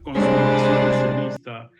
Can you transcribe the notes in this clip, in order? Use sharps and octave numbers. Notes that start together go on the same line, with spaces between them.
C3 G3 G#3 D4 G#4 C5